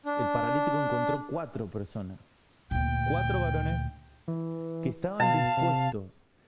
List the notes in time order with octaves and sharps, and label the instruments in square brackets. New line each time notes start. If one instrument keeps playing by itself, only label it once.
[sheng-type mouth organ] D4
[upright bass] D2 A#2 [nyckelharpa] G5
[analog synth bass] E3
[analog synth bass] B2 [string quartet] F5 [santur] A5
[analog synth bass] C3